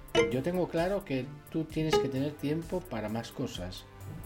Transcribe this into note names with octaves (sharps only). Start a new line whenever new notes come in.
E4 A#4 C6
G#4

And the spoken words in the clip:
yo tengo claro que tú tienes que tener tiempo para más cosas.